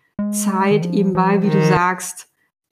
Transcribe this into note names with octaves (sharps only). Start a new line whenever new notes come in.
G#3
D#3
F3
F3
D#3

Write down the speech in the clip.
Zeit, eben weil, wie du sagst,